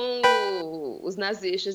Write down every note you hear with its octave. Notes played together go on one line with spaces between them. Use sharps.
B4 G5 B5